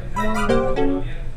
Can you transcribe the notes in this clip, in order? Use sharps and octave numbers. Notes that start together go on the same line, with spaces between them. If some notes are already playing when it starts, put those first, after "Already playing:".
B5 E6 A#6
F5 B5 D6 D#6 F6 F#6
A2 A#3 G4 C5 F#5 D6
C#4 F#4 A4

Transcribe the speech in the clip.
muy, muy, muy cool.